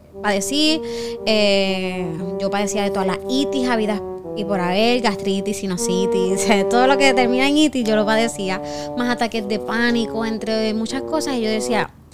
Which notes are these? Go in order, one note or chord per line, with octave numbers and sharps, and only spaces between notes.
G3
A#3
G3
F#3
G3
G3
G3
F#3
E3
G3
A#3
G3
D3
D3
B2
C#3
B2
A#2
B2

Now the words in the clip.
padecí. Eh, yo padecía de todas las itis habidas y por haber, gastritis, sinusitis, todo lo que termina en itis yo lo padecía, más ataques de pánico, entre muchas cosas, y yo decía,